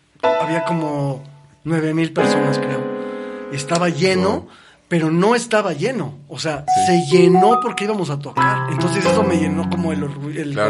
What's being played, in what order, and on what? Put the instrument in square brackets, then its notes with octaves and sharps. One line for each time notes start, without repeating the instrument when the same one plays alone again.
[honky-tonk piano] B4 E5 A5
[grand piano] G#3 B3 C4 D4 G#4
[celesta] F#5
F#4
F#5
D#6
[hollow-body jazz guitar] C3 [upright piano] B5 E6 G#6
[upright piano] E3
[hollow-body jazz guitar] F#2 B4 C5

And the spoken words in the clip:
había como nueve mil personas, creo. Estaba lleno, Wow. pero no estaba lleno. O sea, Sí. se llenó porque íbamos a tocar. Entonces eso me llenó como el, orgu- el Claro.